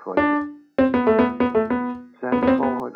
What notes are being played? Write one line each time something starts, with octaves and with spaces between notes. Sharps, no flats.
D4
C4
B3
A3
B3
B3
A3
B3
B3
B3
C4
B3